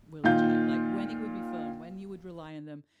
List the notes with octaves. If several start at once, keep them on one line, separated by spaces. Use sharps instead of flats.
A#2 D#3 F4 G6